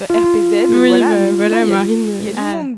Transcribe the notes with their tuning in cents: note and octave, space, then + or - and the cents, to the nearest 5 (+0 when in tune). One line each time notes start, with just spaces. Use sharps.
F4 -15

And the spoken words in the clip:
RPZ. Oui, voilà, bah, donc, tu voilà, vois, il y a- Marine. il y a du Ah, monde.